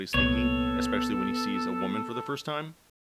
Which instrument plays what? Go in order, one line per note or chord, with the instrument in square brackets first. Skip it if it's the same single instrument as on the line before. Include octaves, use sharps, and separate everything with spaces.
[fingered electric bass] C2 A#2 [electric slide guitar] B3 [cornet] A4 [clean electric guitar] C#5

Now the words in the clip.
he's thinking, especially when he sees a woman for the first time.